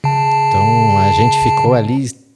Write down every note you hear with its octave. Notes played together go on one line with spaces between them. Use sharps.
C#3 A5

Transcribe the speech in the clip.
Então a gente ficou ali